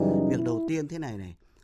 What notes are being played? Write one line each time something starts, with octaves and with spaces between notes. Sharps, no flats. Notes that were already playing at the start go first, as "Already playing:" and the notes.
Already playing: F#2 C#3 E3 G3 D#4
E4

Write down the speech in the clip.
Việc đầu tiên thế này này.